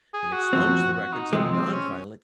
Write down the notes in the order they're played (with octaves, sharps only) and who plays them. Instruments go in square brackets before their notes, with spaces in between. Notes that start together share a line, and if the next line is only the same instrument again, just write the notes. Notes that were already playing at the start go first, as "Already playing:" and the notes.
[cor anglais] G#4
F#4
[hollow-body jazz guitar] F#2 F3 C4
[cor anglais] F#4
D#4
[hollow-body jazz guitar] C3 F3 G#3 [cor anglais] C4
[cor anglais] C4
C#4